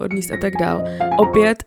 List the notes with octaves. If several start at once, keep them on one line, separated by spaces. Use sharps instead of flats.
F3 C#7
F2 A#6
F3 G#5
F2 D#5
F3 F5
G#5
F2 A#5
C#6